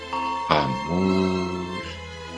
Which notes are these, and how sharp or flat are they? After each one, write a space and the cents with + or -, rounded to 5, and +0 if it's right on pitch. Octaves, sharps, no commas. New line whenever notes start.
A#5 +0 C#6 +10